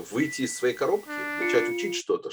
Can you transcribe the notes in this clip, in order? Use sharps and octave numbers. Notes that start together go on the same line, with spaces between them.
B6
D4
F4 C#7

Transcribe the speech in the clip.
выйти из своей коробки, начать учить что-то,